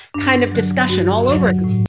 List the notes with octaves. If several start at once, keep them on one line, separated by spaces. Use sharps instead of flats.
G2 D4
D3 F#3
G2 F#4
D3 F#3
A2